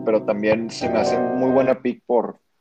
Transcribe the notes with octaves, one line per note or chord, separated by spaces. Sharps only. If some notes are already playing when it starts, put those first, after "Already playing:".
Already playing: C3 D#3 F#3 C4
C3 F#3 A#3 D4 D#5 G5
D5 F#5
C5 D#5
C5 D#5